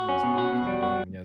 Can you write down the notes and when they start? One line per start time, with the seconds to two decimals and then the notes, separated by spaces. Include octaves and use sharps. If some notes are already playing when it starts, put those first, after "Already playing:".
Already playing: F#4
0.09 C#4
0.23 B2
0.38 F#4
0.53 B2
0.67 G3
0.83 F#4